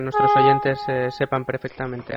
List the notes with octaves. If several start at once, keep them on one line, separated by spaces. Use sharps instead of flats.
G#4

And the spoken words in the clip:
nuestros oyentes sepan perfectamente